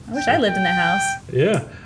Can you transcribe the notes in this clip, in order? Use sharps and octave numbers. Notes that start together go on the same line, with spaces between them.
G5
G5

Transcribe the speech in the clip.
I wish I lived in that house. Yeah.